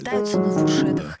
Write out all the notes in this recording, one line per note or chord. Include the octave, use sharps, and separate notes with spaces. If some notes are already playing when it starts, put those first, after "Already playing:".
G#3
F#3
D#3
C#3